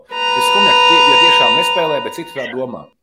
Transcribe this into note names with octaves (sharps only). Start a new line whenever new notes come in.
B4 A#5